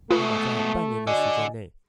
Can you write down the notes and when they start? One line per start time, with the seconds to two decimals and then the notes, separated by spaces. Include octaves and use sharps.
0.11 G#2 B2 A3 F4 B4
1.07 D3 F#4 D5 D#5 G#5